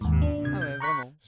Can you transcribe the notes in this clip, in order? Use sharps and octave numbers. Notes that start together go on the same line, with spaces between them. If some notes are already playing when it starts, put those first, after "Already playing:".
D#2 G#2
D4
C3 G#6
G6
A#5 C#6 F#6 B6